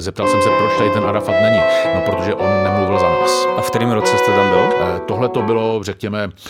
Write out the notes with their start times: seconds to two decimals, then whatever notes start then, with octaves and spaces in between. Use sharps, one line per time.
0.22 G2 C5
0.49 E3 G3 C4
0.76 G2
1.03 E3 G3 C4
1.30 E3 E5
1.57 A3 C4
1.85 E3
2.12 A3 C4
2.39 F#3 D5
2.65 B3 F#4
2.92 F#3 C5
3.20 B3 F#4
3.48 F#3
3.74 B3 E4
4.01 F#3 B4
4.28 B3 E4
4.55 F#3
4.82 A3 E4 G4
5.10 F#3
5.37 A3 E4 G4